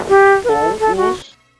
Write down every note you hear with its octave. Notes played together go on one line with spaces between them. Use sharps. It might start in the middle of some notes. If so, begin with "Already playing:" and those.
G4
B4
A4
A4
F#4